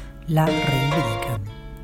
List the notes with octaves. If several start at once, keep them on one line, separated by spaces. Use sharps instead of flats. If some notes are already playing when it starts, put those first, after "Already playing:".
D#3 A#4 F5
F4 B4 C#5